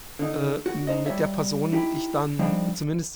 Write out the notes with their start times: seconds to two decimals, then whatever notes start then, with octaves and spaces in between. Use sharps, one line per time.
0.19 D3 D#4
0.66 F#4
0.87 D#4 C5 D#5
1.06 G3 G4 C#5 E5
1.73 D#4 E4 G4
2.39 F3 G3 G#3 C4 D4 D#4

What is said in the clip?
äh, mit der Person ich dann zumindest